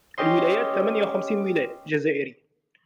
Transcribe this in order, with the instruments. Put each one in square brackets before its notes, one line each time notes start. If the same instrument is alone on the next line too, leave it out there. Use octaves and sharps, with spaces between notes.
[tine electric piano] C#4 G4 D#5 C6